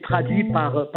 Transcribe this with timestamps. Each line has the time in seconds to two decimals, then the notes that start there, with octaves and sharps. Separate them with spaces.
0.10 B2
0.30 A3
0.50 B2